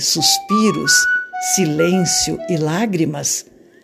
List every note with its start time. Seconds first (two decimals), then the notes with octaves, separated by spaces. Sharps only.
0.18 G5
0.50 D6
0.67 C#6
0.86 F#6
1.33 F#5
1.79 F6
1.91 F#5
2.38 E5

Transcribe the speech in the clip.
suspiros, silêncio e lágrimas,